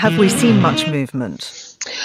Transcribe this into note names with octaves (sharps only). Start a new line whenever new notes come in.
E3
G3 A#3
D#3 C#4
B2 C4
A#2 C#3
D#4